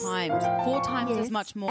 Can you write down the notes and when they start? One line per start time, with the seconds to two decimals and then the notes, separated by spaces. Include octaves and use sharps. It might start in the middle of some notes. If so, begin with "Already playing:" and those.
Already playing: A#2 A#4
0.29 A2 F3 F5
0.40 F5
0.44 G5
0.59 A5
0.73 C#6
0.88 D6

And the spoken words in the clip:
times. Four times as much more.